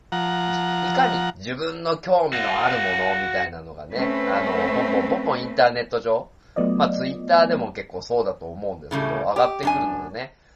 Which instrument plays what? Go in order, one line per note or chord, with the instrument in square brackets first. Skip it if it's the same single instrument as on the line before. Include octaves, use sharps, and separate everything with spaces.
[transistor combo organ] F3 F#5 A#5
[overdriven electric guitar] F#4 F5
[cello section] A3 C4 C#4 B4
[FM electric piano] F#3 A3 B3 F4 D5 D#5
[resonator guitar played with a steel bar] A2 C#3 G3 A3
G4
F#2 D4 G#5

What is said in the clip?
いかに自分の興味のあるものみたいなのがね、あの、ポンポンポンポンインターネット上、まあツイッターでも結構そうだと思うんですけど、上がってくるのでね、